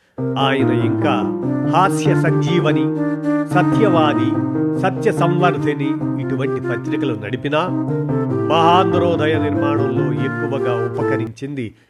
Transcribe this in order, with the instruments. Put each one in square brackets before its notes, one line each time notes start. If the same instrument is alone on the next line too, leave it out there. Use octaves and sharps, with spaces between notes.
[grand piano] C3 [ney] A#4
[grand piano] C3 [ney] A4
[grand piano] A#2 [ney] D#4
[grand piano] A2 [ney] D4
[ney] F4
[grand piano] G3 [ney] D#4
[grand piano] F3
[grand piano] C3 [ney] D4
[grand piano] D3
[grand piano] D#3 [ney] D#4
[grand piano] D3 [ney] F4
[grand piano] D3 [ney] G4
[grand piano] D3 [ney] G4
[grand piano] F3
[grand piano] D#3 [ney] D#4
[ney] D4
D4
[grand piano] D3 [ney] D#4
[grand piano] C3
A#2
A2
C3
D#3
C3
D#3
[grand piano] D3 [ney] F4
[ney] G4
D#4
D#4
[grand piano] C3 [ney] D#4
[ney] F4
G4
F4
D#4
[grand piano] C3 [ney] D#4
[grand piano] D3 [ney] A#4
[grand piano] C3 [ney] A4
[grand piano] A2 [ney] G4
[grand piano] A2
A2
G2
A2
[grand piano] G2 [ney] A4
[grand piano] A2 [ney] C5
[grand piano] A#2 [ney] G4
[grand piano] D3 [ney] F4
[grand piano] A#2 [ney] F4
[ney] G4
G4
[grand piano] A2 [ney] A4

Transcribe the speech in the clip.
ఆయన ఇంకా హాస్య సంజీవని సత్యవాది సత్య సంవర్ధిని ఇటువంటి పత్రికలు నడిపినా మహాంధ్రోదయ నిర్మాణంలో ఎక్కువగా ఉపకరించింది